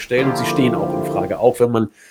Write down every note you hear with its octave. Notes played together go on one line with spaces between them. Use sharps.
D3 F3 A#3 E4 F4 G4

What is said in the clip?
stellen und sie stehen auch in Frage. Auch wenn man